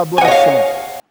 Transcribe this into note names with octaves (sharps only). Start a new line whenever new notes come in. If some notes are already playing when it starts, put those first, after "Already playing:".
C#5 D#5 F5 F#5 G#5